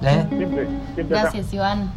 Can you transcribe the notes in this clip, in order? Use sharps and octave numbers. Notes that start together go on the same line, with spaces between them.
G#3
C#4
C#4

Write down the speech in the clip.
¿Eh? Siempre, siempre acá. Gracias, Iván.